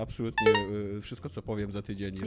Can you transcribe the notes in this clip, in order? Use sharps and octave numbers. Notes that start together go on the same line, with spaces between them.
A5
A4
A#5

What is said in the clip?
Absolutnie e, wszystko, co powiem za tydzień jest...